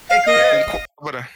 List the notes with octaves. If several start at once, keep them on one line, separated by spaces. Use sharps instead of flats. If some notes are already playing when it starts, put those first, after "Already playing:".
F5
D#5